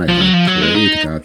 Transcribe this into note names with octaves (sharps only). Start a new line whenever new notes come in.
F3
F#3
F3
F#3
G#3
D#4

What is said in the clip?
I, I pray to God